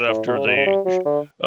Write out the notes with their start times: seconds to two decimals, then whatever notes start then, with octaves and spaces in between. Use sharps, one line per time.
0.08 A2
0.27 B2
0.36 C#3
0.47 B2
0.56 C#3
0.66 G3
0.85 F#3
1.05 D3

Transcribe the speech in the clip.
after the uh,